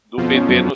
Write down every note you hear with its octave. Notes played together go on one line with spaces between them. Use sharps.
F2 B2 F3
C#4
F#3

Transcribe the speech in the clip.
do PT no